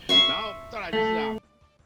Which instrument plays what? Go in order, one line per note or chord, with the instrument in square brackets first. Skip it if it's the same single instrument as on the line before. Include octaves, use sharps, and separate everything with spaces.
[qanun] E5 C6 C#6
[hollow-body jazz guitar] A3